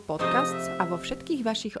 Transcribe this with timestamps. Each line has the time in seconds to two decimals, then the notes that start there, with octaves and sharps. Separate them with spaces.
0.19 C3 F3 A3 C4 D#4 D#5
0.52 E5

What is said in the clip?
Podcasts a vo všetkých vašich